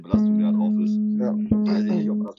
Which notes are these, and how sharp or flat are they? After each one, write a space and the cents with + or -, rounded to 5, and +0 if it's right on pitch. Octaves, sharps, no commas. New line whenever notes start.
G#3 +35
G#3 +25